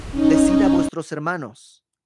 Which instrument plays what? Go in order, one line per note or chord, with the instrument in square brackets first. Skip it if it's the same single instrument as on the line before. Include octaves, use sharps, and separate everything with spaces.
[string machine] C#4 D#4